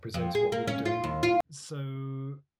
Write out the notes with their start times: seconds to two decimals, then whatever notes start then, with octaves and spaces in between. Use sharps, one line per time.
0.14 F2
0.35 G#4
0.52 A#3
0.68 C#4
0.85 F4
1.04 D#2
1.23 F4